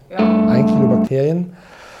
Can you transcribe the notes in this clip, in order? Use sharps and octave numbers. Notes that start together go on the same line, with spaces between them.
G2 A3